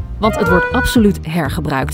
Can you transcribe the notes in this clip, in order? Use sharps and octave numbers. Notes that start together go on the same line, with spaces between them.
F5
D#5
D4
A#4
B4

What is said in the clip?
Want het wordt absoluut hergebruikt.